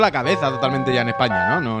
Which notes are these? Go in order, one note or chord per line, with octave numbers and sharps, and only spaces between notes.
A2 A#4 C#5 G5 A#5
F#3 C4
E5 F#5 G#5 A5